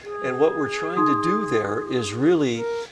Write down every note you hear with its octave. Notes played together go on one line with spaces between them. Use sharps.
G#4
D#4 C6 D#6
A#4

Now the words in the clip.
And what we're trying to do there is really